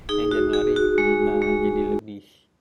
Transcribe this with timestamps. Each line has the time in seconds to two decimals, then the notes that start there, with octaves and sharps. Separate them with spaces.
0.09 D#4 G#4
0.31 F#4
0.53 F#4 G#4
0.76 F#4
0.98 G#3
1.42 G#3